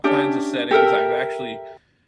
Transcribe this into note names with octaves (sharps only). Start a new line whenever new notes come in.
C#4 D4 G4 E5
G4 A4 A#4 E5